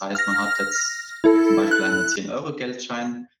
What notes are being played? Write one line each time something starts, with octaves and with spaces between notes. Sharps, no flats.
F6 A#6
E4 A4
F#6